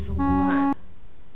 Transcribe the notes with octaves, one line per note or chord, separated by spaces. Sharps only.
C#4
C#4